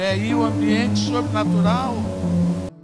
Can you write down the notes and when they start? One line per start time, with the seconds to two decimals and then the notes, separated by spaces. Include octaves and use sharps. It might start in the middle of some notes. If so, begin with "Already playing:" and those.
0.10 G#2
0.30 D4
0.48 G#2
0.69 G#3
0.87 G#2
1.07 D4
1.26 G#2
1.45 F3
1.66 F#2
1.84 A3
2.04 F#2
2.23 F3
2.43 F#2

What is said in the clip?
É aí o ambiente sobrenatural.